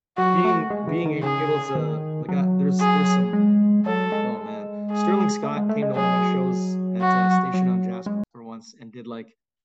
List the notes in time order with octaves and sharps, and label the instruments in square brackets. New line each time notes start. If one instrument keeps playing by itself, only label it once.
[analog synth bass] F#3 [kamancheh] F#4
[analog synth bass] A3
G#3
E3
D#3
[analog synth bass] C#3 [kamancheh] G#4
[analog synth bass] D#3
F#3
[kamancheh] G#4
[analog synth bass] G#3
[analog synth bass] F#3 [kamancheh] A4
[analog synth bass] G#3
[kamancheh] G#4
[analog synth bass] A3
G#3
A3
G#3
[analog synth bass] F#3 [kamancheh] G#4
[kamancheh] F#4
[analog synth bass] F#3
G#3